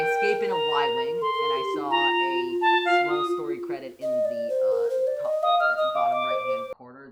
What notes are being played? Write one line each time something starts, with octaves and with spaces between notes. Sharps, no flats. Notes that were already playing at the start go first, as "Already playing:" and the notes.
Already playing: A#4 G5
A#5
A4 C6
A4
A#4
G4
D#4
F4 A#5
A5
F5
D#6
D#5
D5
C5
A#4
C5
D5
D#5
F5 D#6
D#5 F6
D#5 D#6
F5 D6
D#5 D6
C5
C5